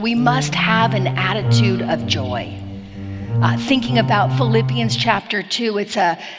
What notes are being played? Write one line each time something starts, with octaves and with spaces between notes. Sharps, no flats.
D3
F3
C3
A#2
G2
G2
G2
A#2
C3
C3
A#2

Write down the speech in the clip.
We must have an attitude of joy. Uh, thinking about Philippians chapter 2, it's a